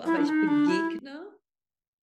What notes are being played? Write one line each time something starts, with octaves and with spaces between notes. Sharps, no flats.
E4
D4
D#4
D4
E4